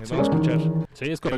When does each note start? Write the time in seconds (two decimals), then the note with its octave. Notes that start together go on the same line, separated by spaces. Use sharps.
0.18 G#3 C#4 A#4 C#5 D5
0.32 D#3 E3